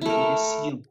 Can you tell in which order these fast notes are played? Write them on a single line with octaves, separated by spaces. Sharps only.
E4 A3 A#4